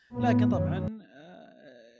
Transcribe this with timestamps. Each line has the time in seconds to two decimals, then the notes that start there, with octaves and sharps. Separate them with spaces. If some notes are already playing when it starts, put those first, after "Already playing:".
0.13 A2 B3
0.51 F#2 D#3 F#3